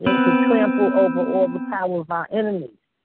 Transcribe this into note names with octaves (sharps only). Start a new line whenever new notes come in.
B3 C4 B4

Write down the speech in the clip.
and to trample over all the power of our enemies.